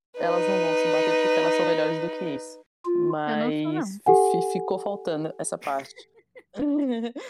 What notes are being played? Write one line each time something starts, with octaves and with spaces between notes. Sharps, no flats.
D#4 B4
F4
G4 A4 F#5 G#5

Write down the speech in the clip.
Elas não vão se bater porque elas são melhores do que isso. Mas ficou faltando essa parte.